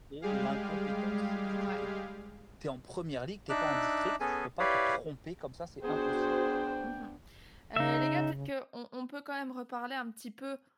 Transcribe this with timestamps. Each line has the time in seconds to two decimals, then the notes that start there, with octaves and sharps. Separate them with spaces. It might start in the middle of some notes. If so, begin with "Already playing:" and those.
0.21 G3 G#3 G4 G#4 F5
3.50 D4 D#4 E5 D6 E6 F#6
4.20 B3 C#4 G#4 A4 G#5
4.59 E4 G4 B4 C#5 D5 F5
5.83 B3 D4 F#4 G#4 C5 G5
7.76 C#3 D#4 E5